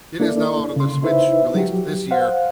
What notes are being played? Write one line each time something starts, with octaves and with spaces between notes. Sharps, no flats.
A#3 D4 E4 A4 D5
C#3 C6
D#4 E4 B4 C5 E5
F#3 F#4 G4
C5 F5 F#5